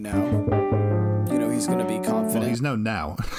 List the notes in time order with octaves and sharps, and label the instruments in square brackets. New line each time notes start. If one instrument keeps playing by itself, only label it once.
[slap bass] G2 [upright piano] D4
[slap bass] G#2
A2
[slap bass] G#2 [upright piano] G4
[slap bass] G#2
[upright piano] F3
D4
F#3
A3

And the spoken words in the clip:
now. You know, he's going to be confident. Well, he's known now.